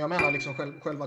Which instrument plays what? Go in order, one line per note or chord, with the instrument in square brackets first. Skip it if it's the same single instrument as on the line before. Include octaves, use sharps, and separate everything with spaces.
[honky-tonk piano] D7